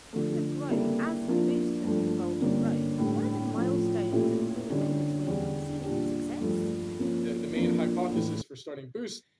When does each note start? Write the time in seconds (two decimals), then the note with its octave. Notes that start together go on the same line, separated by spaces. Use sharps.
0.13 D3 F3 A3
0.69 C#3 G3 A#3 E4 A4
1.26 F3 A#3 D4 F4
1.84 G2 F3 A3 D4
2.41 G2 D3 G3 A#3 C#4
2.98 A2 G3 D4
3.55 A2 F3 C#4 F4
4.12 A#2 A3 C#4 E4 G4
4.70 D3 G3 C#4
5.27 E2 D3 G3
5.83 A#2 G3 D4 G4
6.41 G2 F3 A3
6.98 F3 A#3 C#4
7.56 F2 E3 A#3 D4 F4
8.12 A2 E3 A3